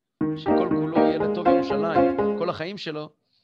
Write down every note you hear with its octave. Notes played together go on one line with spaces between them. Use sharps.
D#3
A#3 D#4 G4
D#3
A#3 D#4 G4
G#3
C#4 F4 C5
G#3
C#4 F4 C5
G#3